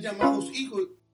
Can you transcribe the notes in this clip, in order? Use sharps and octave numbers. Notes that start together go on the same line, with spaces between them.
C#4 F4 B4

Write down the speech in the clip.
llamados hijos